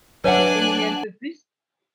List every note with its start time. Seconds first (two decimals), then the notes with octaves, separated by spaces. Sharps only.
0.24 F#3 D4 B4 C#5 E5 F#5 G#5 F#6